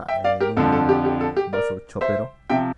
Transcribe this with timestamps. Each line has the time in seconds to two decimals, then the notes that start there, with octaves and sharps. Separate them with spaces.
0.08 E5 G5
0.24 D5 F5
0.40 G4 A#4
0.57 F2 D3 F3 A4
0.72 A4
0.89 G4
1.05 G4
1.21 A4
1.37 G4
1.53 A#4 D5
2.01 C5 E5
2.50 C3 F3 E5 G5